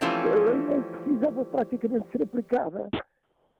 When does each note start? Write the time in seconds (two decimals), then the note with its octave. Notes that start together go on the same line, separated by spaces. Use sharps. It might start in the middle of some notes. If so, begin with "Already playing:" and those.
0.01 E3 F3 G3 A3 C4 C#4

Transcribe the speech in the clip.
a lei nem precisava praticamente ser aplicada.